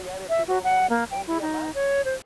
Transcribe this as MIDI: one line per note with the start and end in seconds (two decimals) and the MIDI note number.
0.29 0.43 76
0.48 0.59 66
0.64 0.86 78
0.90 1.04 58
1.11 1.21 79
1.27 1.38 64
1.41 1.73 63
1.74 2.02 73
2.05 2.14 72